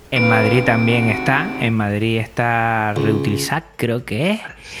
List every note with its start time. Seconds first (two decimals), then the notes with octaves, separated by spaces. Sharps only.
0.16 C3 D#3 B4 F5 D7
0.88 F#4
2.96 C#2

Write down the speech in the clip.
En Madrid también está, en Madrid está Reutilizar, creo que es.